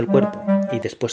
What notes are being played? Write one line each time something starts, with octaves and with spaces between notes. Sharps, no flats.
G3
G#3
G3
G3